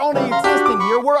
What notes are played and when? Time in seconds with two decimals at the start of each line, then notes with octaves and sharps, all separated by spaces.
0.14 C#3 E3 G3
0.31 F5 A#5 C6
0.44 D4 F#4 G4
0.66 D6
0.80 B5 C#6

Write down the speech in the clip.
only existing here. We're